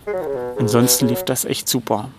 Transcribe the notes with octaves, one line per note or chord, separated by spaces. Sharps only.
G#3
F#3
D#3
C#3
B2
G#2
G#2
B2
C#3
F#3